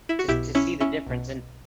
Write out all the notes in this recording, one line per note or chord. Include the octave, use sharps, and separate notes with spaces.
E4
F#4
B1 B2 E4 G4
C#4 E4
C#4 E4
B1 B2